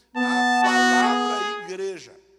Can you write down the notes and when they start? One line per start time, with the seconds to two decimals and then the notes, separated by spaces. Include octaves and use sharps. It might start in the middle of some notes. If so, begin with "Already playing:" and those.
0.16 B3 A5
0.64 F#4
1.03 G#4